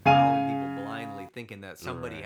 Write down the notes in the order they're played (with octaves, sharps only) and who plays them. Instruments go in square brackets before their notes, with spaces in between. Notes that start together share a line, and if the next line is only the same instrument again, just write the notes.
[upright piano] C#3 F5 G#5 D#7 F7